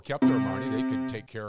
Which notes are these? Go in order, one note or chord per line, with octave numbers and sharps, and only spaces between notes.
C3